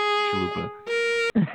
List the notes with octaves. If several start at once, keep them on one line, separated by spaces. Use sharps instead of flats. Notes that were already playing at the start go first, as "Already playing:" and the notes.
Already playing: G#4
A#4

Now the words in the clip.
chalupa.